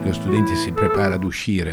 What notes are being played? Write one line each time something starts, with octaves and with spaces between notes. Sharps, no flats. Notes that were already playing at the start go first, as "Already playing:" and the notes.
Already playing: A2 E3 B3
F#4
E4
A4
A4
G4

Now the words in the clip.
lo studente si prepara ad uscire,